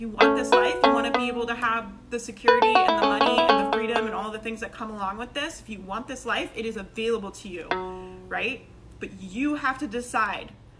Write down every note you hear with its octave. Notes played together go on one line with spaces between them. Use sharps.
A3 C#4
F#4 B4
A3 C#4
B3
B4
A4
F#4
E4
A3 C#4
C#4
B3 E4
E4
A3 C#4
A3
A3
F#3